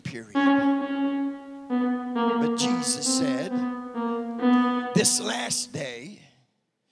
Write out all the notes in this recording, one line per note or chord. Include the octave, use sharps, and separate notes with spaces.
C#4
C#4
B3
A#3
B3
C4
B3
A#3
B3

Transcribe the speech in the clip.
period. But Jesus said, This last day,